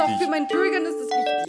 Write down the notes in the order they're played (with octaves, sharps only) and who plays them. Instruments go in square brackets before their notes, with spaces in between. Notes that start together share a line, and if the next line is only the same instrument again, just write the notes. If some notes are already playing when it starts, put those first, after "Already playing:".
Already playing: [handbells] A3 E4 G5
D4 A4
F#5
D5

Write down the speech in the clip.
Doch, für meinen Triggern ist es wichtig.